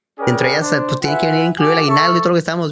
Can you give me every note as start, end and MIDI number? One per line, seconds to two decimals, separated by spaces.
0.18 0.56 61
0.18 0.56 68
0.18 0.56 70
0.18 0.56 71
0.18 0.56 74
0.18 0.56 79
0.61 0.95 62
0.61 0.95 72
1.02 1.48 64
1.02 1.48 65
1.02 1.48 71
1.02 1.48 76
1.02 1.48 78
1.02 1.48 80
1.58 1.84 66
1.58 1.84 67
1.58 1.84 69
1.58 1.84 78
1.58 1.84 80
1.58 1.84 86
1.87 2.25 69
1.87 2.25 76
1.87 2.25 81
1.87 2.25 85